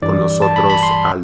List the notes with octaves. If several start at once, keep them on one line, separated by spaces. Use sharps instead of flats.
G2 E3 G3 D5
A5
B5
B5
C6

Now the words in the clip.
con nosotros al